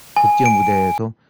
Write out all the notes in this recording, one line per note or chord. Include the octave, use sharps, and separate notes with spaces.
G#5
D7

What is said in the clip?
국제 무대에서